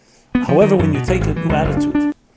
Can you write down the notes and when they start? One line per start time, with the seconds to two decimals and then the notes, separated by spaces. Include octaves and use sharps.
0.35 B3
0.49 F3
0.61 D#3
0.79 F#2
0.94 B2
1.07 B1
1.21 G#1
1.36 E3
1.49 C#2
1.65 F#1
1.77 D4
1.95 D4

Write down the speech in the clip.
However, when you take a new attitude,